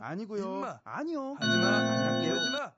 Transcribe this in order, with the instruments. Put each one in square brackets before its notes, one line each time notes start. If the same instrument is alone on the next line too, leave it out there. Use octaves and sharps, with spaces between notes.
[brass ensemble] A#2 F3 C4 [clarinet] A3 [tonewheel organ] F#6